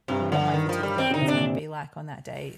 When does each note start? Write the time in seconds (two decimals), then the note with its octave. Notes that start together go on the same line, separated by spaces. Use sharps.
0.08 G2 C3
0.32 D3
0.54 D#3
0.69 F3
0.83 G3
0.98 C4
1.10 D3
1.14 D#4
1.21 C3
1.28 A#2 D4